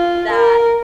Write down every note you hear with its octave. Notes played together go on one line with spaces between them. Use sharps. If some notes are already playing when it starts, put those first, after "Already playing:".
Already playing: F4
A#4